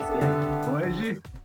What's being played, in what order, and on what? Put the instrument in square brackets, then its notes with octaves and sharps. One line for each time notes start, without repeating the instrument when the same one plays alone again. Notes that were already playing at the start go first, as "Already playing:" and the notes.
Already playing: [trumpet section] G3 B3 D4 A4 E5
[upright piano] C3
D3